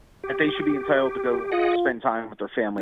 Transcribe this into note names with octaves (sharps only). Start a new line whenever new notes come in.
G4
F4 G#4 D#5 F#5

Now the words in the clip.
that they should be entitled to go spend time with their family.